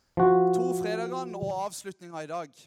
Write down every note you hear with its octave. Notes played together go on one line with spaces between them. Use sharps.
F3 F#4